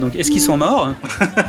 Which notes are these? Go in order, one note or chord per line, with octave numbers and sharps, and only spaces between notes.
D4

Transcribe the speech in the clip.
Donc est-ce qu'ils sont morts?